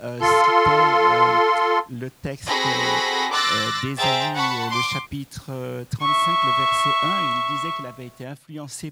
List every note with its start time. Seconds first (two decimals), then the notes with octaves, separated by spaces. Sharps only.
0.21 F4 A4 C6
2.46 C4 F#4 G#4 A4 B5 A#6
3.32 C6 D6 E6 F#6 A6 A#6
3.98 G#4 C5 E5 G5 A#5 A6
4.34 F#5 A5 B5 C#6
4.67 C6 D6
6.01 E5 C#6